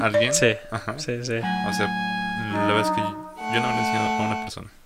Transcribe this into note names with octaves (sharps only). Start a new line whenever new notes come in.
D5
A2 F#3 F#5 G#5
F#3 D4 D#4
A3 F#5